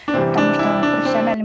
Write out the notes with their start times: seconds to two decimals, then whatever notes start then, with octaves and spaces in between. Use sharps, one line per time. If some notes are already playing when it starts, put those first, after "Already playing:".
0.08 D4
0.14 C3 E3 G3 C4
0.38 D4
0.59 E4
0.83 D4
1.05 C4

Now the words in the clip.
потому что профессиональный